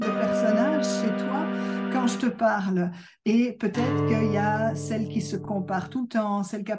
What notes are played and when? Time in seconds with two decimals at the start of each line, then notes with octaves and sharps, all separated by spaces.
0.02 F#2 G3 A#3 B3 D#5
3.74 G#2 D3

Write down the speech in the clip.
de personnages chez toi quand je te parle. Et peut-être qu'il y a celle qui se compare tout le temps, celle qui n'a